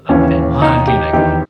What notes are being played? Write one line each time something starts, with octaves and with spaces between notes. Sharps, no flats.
D#2 C#3 E3 C#4
D#4
G4
E2 D#3 G4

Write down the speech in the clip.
だってはい。関係ないから。